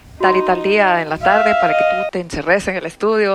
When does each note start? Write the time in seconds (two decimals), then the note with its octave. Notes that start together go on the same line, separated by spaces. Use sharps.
0.20 D#4 F#4 B5 C6
1.23 E5 F5
1.72 D#5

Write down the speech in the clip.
tal y tal día en la tarde para que tú te encerres en el estudio